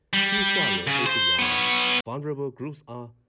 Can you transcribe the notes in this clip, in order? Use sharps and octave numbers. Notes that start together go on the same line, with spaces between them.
G3
C#3
C5
B3 C#5